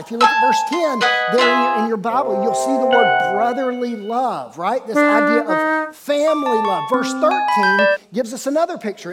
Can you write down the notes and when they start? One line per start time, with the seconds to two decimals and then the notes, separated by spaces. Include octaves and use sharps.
0.21 G#5 A5 E6
0.72 C6
1.01 B4 D#5 F#5 G#5
1.38 F4 G#4 E5 G#5
2.10 C3 C4
2.93 F#5
4.94 D4
5.47 D#4
6.28 D6
6.46 A5
6.65 C#6
6.94 C4
7.31 G#5
7.48 B5
7.63 G6
7.79 D5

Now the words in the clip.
If you look at verse 10 there in your, in your Bible, you'll see the word brotherly love, right? This idea of family love. Verse 13 gives us another picture.